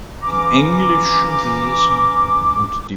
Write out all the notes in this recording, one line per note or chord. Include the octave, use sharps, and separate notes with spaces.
C#3 E3 C#4 A#5 D6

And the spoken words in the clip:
die englischen Wesen und die